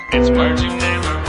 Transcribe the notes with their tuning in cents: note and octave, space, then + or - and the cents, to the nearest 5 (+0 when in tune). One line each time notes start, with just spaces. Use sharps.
B3 +0 B4 +0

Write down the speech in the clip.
It's words you never heard.